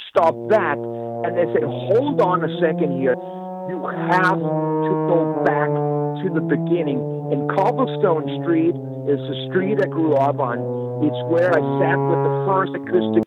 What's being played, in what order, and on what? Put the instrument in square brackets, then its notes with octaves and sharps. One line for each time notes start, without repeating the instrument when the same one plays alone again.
[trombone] A#2
B2
E3
F3
F#3
E3
D#3
D3
E3
D3
D3
C#3
C3
C#3
C3
B2
B2
C#3
A2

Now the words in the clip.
stop that. And they said, hold on a second here. You have to go back to the beginning. And Cobblestone Street is the street I grew up on. It's where I sat with the first acoustic